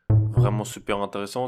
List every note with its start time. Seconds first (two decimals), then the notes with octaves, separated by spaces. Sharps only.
0.10 A2
0.37 B2